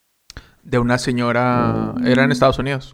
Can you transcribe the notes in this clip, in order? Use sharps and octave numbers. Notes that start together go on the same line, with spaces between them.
A1
B3